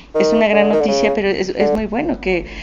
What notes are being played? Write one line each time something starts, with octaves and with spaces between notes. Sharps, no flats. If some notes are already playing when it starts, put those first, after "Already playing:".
D#3
D3
D#3
D3
C#3
D3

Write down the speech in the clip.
es una gran noticia, pero es, es muy bueno que,